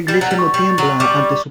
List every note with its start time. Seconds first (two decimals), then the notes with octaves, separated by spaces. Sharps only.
0.07 G3 A6
0.21 F#3
0.31 G3
0.39 C#6
0.54 G3
0.69 A6
0.78 F#3
1.00 G3 D6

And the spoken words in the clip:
iglesia no tiembla ante su